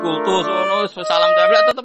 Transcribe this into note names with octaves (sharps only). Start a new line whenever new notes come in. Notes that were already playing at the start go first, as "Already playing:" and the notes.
Already playing: A3 D4 F4
A#4
D5
D#5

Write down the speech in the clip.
kultus ngono wis salam tempel tetep